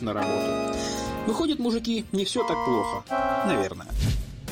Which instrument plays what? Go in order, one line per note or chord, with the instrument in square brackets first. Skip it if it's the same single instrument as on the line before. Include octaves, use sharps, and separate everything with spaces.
[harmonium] A#2 G#3 [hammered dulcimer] C#4 G#4 [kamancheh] E5 D#6
[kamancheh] C5
[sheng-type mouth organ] A#3 B5 C6
C4 C#4 E5 G5